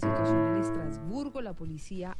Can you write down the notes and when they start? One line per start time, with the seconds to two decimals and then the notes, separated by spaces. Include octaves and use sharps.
0.02 A2